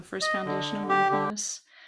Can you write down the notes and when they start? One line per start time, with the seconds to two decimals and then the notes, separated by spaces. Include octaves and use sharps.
0.22 D#5
0.45 D3
0.89 G4
1.11 D3